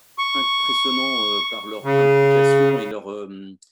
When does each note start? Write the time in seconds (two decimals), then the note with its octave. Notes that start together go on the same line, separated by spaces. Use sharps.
0.18 C#6
1.84 C#3